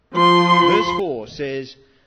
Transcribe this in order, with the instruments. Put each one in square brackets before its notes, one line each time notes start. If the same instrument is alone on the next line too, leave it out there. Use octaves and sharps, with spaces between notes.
[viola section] F3 C6